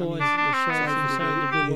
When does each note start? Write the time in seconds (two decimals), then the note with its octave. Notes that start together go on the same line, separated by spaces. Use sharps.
0.20 D4
0.37 D4
0.53 C4
0.70 B3
0.86 C4
1.19 C4
1.51 G4